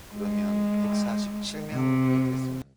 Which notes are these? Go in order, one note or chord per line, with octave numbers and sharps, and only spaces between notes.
G#3
C3